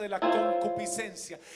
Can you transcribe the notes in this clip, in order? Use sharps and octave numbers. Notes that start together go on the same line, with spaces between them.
E4 F4 C5 C#5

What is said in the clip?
de la concupiscencia.